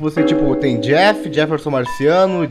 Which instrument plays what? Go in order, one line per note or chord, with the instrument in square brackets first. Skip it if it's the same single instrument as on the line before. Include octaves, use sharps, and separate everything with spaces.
[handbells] C4 D4 D#4 G#4 B4 C#5
B5 A6
D5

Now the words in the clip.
você, tipo, tem Jeff, Jefferson Marciano,